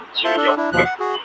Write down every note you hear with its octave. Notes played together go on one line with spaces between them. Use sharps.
F4 C5 E5 A5 C6
D4 A4
D4 E4
D#2 B2 F3 F#6
F#5
F#4 G#4